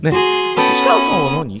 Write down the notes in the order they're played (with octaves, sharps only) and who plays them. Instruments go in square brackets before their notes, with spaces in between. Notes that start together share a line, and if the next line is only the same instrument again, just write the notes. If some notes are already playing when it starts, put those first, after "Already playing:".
[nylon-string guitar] F#4 [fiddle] G#4 C6
[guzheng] B3 A4 G5 [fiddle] C#4 D#6 [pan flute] B5